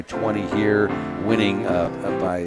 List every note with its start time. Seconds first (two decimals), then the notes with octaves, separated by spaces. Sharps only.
0.12 D3 A3 C4 F4
0.51 C2 C3 G3 D4 G4
0.89 F2 D3 A3
1.29 A#2 G3 A#3 D4 F4
1.67 C2 C3 E3
2.07 A2 E3 G3 C4 G4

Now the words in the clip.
20 here, winning uh, by